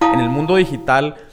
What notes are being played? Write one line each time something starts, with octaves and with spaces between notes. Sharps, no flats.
E4 F5 A5 A#5 D#6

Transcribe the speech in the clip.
En el mundo digital,